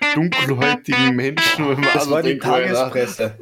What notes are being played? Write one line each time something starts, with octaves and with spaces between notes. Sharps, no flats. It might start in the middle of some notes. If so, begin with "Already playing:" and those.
D4
C4
B3
B3
E4
F4